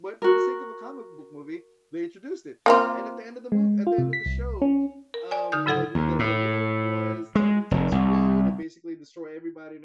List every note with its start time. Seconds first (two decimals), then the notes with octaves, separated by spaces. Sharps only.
0.22 F#4 A#4
2.66 A#3 C4 F4
3.52 G#3
3.87 F4
3.98 C3
4.13 B6
4.26 C2
4.62 C#4
5.14 A#4
5.31 D5 G#5
5.52 D3 D#4 D#6 G6
5.66 G#2 C#3 F#3 A4 F#5 G#6
5.95 D#2
6.19 A2
7.35 G#3
7.71 F1
7.92 C2